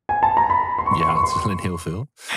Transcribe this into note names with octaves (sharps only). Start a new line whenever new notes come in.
G#5
A5
A#5
B5
C6
C#6
C6
C#6
C6
C#6
C6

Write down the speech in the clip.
ja, het is alleen heel veel.